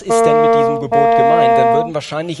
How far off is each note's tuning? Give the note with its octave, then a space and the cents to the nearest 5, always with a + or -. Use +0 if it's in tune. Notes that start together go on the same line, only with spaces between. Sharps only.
A#3 -30
A#3 -15